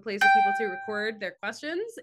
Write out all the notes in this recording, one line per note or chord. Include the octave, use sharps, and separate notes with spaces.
G5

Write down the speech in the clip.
place for people to record their questions,